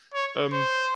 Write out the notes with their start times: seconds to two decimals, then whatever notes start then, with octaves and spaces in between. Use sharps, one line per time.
0.14 C#5
0.53 C5